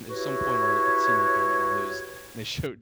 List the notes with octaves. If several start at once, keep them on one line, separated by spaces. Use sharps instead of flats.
E4 F#4 G4 B4 C#5